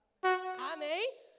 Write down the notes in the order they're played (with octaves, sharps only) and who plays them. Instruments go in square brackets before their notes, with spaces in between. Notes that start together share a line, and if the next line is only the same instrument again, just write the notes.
[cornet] F#4